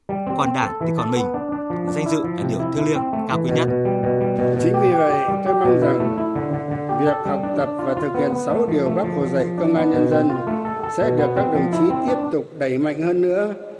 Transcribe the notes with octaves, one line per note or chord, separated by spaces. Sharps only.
G3
C4
C4
A4
E3
A4
B3
D4
D4
F3
D4
E4
F3
C3
E4
E4
C4
A3
E3
B2
B2
G3
B2
G3
B2
B2
G4
G4
G4
G3
G4
B2
E4
A3
E4
D3
D3
D3
G4
A4
G3
D4
D4
F4
F4
B3
B3
A3
F3
A3
F3
F3
F3
D4
B3
B2
C4
F4
A3
A4
A4
B2
B3
C4
F3
E4
C4
D4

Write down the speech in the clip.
Còn Đảng thì còn mình, danh dự là điều thiêng liêng, cao quý nhất. Chính vì vậy, tôi mong rằng việc học tập và thực hiện 6 điều Bác Hồ dạy công an nhân dân sẽ được các đồng chí tiếp tục đẩy mạnh hơn nữa,